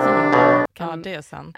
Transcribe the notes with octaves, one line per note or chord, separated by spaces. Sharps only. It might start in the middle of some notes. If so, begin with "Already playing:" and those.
Already playing: C2 C3 D4
B1 B2